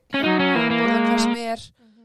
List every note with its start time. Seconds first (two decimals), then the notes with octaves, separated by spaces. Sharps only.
0.14 C#4
0.24 F#3 D#4
0.40 C#4
0.55 E3 A#3
0.71 A#3
0.85 G#3